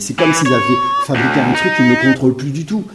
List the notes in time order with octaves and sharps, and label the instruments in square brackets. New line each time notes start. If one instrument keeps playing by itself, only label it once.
[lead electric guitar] E3
C#5
D2
D#4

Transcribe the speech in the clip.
C'est comme s'ils avaient fabriqué un truc qu'ils ne contrôlent plus du tout.